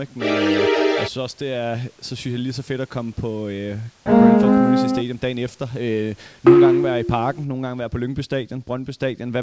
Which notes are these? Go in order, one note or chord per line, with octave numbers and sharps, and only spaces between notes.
D#4 G4 G#4 A#4 D5 E5
G#3 A#3
C4
F4